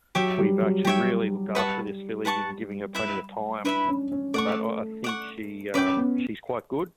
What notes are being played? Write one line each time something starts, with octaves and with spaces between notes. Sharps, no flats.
F#3 G4 C#5 E5 G5
G3
F#3
G3 G4 C#5 E5 G5
B4 F#5 A5 C#6
B4 F#5 A5 C#6
E4 B4 E5 B5
D4 E4 B4 E5 B5
C#4
C#4
A3 D5 F#5 C#6
D5 F#5 C#6
C#4 B4 D5 G5 D6
B3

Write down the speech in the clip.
We've actually really looked after this filly and giving her plenty of time. But I, I think she um, she's quite good.